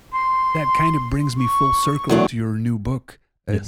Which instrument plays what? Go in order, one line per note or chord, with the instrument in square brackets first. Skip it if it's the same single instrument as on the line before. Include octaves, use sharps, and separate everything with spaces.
[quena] C6
C#6
[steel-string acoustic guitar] E2 F#3 D4